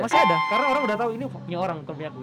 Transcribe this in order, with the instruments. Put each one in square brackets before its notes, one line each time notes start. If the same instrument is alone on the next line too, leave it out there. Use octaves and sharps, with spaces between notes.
[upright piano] G5 A5 C7 [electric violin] C6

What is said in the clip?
Masih ada karena orang udah tahu ini punya orang bukan punya aku.